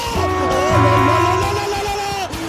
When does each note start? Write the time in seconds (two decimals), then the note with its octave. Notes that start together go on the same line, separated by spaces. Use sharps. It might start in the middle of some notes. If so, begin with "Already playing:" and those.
0.15 F2 D#4 F#4
0.70 F2 A2 E4 F4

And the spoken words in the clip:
Oh là là là là là là là là.